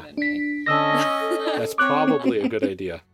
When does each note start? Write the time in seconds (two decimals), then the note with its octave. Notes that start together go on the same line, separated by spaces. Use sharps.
0.17 D4 B6
0.66 D3 C#4 D#5 E6 A#6
1.21 A4
1.78 C4 C#5 D6 F#6